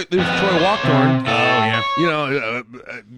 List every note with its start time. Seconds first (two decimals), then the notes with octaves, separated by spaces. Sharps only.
0.18 F2 B3
0.57 C#5 C6
0.84 C3
1.27 A2 A4
1.74 C#5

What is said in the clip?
It was Troy Walktorn. Oh yeah. You know, uh, uh,